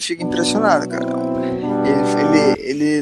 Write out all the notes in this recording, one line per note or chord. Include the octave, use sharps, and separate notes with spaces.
B2 F#3 B3 D4
C4 E4
B2 G3 B3 D4